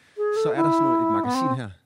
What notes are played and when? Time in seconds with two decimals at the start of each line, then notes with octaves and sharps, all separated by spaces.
0.17 G#4
0.36 A4
0.55 E4
1.24 B3
1.34 C4